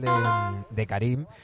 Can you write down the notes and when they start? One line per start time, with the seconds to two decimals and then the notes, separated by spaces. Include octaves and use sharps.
0.06 F4
0.15 B4
0.24 F4